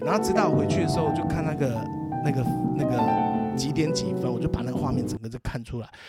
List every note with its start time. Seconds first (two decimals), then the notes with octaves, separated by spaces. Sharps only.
0.02 A3 B4
0.09 A4
0.18 A3 F#4
0.27 G4
0.35 D#3 D#5
0.53 G2
0.70 E2 E5
0.82 F#5
0.89 E2
0.94 A5
1.06 D#3 G5
1.24 F#1
1.41 A3 F#5
1.59 A3
1.76 D#3 A5
1.93 D#3
2.12 B2 G5
2.29 B1
2.46 B1 G5
2.64 B1
2.82 C4 D#5
2.90 F#5
2.99 A3 A5
3.08 G5
3.17 A3 F#5
3.34 A3
3.52 C3
3.69 C3
3.87 F#3 B4
4.04 F#3
4.22 E3
4.39 E3
4.57 B3
4.75 G2
4.92 B1 A4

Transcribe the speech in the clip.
然后直到我回去的时候，我就看那个那个那个几点几分，我就把那个画面整个就看出来，